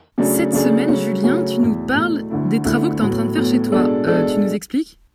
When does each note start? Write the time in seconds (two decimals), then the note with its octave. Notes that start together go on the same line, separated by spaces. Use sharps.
0.18 C#3 F#3 A3 D4 G#4
0.52 C#3 F#3 A3 D4 G#4
0.88 C#3 F#3 A3 C#4 F#4
1.23 C#3 F#3 A3 C#4 F#4
1.59 E2 B2 A3
1.95 E2 B2 A3
2.30 D2 D3 A3 E4
2.65 D2 D3 A3 E4
3.00 A2 F#3 B3
3.36 A2 F#3 B3
3.72 B2 G#3 D4 A4
4.07 B2 G#3 D4 A4